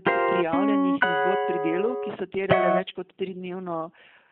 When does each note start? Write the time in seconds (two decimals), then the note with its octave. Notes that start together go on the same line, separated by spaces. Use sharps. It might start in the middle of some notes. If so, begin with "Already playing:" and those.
0.07 F4 G4 A#4 C5 F5
0.53 C#4
1.02 G#4 C#5 F#5 B5 F#6
2.51 F#3 D#5 E5 F#5 C#6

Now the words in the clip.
prijavljenih nezgod pri delu, ki so terjale več kot tridnevno eh,